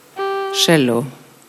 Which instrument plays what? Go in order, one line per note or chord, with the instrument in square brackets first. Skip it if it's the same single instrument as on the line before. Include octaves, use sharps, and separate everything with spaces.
[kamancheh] G4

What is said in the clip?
cello